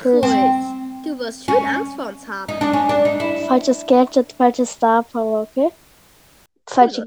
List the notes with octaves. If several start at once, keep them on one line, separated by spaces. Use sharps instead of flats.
C4
C#4
D#4
D4
C#4
D4
D#4
E4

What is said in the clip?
Skills? ruhig. Du wirst schön Angst vor uns haben. Falsches Gadget, falsches Star Power, okay? Falsche